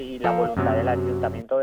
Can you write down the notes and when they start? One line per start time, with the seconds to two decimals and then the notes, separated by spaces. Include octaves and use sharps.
0.24 F3 A4 A#4 F5
0.57 F#2 C3 F#3 A#3
0.84 F#4